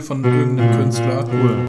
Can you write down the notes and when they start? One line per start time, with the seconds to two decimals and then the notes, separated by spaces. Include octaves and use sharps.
0.24 B2
0.59 A#2
0.93 A#2
1.28 B2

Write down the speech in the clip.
von irgendeinem Mhm. Künstler. Cool.